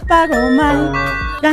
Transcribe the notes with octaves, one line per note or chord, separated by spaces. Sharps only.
A#6
A#4 D#5 A6
C#3 F#6
C#6 D6 G6 B6